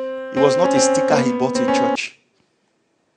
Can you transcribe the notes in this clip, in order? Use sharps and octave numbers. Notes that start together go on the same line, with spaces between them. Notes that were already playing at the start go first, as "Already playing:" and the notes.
Already playing: C4
C4
C#4
C4
A#3
B3
C4
C#4